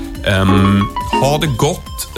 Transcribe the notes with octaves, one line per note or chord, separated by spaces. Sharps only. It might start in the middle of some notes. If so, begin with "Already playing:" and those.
Already playing: C#4 E4
C#4 F4 G#4 C#6
C#6
C#6
B5
A3 C4 F4 G#4 A#5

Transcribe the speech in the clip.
Ehm, ha det gott,